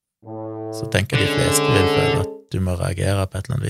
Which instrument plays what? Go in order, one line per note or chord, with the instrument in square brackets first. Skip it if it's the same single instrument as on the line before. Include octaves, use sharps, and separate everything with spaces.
[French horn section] A2
[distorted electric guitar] D3 [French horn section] G#3 C#4 A4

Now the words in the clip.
så tenker jeg de fleste vil føle at du må reagere på et eller annet